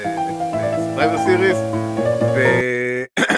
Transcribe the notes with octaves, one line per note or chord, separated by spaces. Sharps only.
E3 F5
G5
E3
F5
A2 E5
D5
E3 E5
A2 F5
G5
A2
A2 C#5
A2
A#2 C#5
D5
C#5
A#2 D5
C#5
F3 A#4